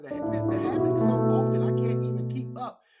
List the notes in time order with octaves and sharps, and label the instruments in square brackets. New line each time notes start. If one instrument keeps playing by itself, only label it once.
[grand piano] D4
[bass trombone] A2 [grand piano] E4
[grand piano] F#4
[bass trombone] B2 [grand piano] F#4
[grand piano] E4
A3